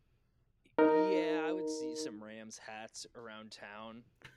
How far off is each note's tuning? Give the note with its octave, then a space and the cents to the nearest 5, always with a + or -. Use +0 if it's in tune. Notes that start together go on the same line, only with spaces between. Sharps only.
D#4 +0 A#4 +0